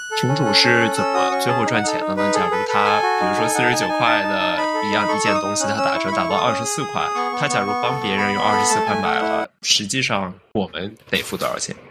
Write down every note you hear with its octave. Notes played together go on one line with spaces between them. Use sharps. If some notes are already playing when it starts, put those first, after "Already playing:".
Already playing: F#6
A4
C#4
A4
C#4
A4
C#4 E6
F#4 D#6
C#4 C#6
G#4 A5
D#4
F#5
D#4 A4
D#4
D#4 B4
G#4 A4
A4 B4
A4 B4
A4 G#5
F#4
D#4
A4
D#4 F#5
A5
D#4 G#5
A5
D#4 G#5
D#4 A5
D#4
D#4
D#4 B5
A4
D#4
A4 C#6
D#4 E6
D#6
D#4
C#4 F#6
C#4 E6
E4 C#6
B5
E4 C#6
A4
D#6
C#4
G#4
G#4
G#4
B3 C#6
B3
B3
B3
A4
B3
B3 B5
B3
A4
A3 A5
A3 G#5
A3 F#5
E4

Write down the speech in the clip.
群主是怎么最后赚钱的呢？假如他比如说四十九块的一样一件东西，他打折打到二十四块，他假如帮别人用二十四块买了，实际上我们得付多少钱？